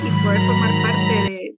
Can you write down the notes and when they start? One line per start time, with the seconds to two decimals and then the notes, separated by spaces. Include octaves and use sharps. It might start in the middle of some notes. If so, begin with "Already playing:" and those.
Already playing: G#2 F#3 B5
0.09 D#3
0.15 B5
0.25 G#2
0.35 D#3 A#5
0.56 G#2 A#5
0.72 G#2
0.88 D#3